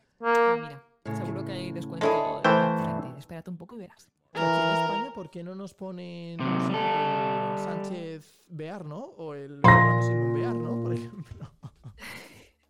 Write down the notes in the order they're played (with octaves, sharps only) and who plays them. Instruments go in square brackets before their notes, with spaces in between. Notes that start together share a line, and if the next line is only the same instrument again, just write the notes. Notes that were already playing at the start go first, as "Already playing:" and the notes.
[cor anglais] A#3
[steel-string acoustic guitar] A2 C#3
[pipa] G#3 E4 G#4 [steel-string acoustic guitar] D4 A4 C#5
[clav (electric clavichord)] E3 A3 G5 [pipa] C5 [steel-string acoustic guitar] F5
[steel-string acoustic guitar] G2
[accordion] E3 [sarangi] A#4
[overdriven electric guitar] C3 F#3
G3 A4
[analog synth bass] A#2 [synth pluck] F3 A#3 F5 [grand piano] C6 A#6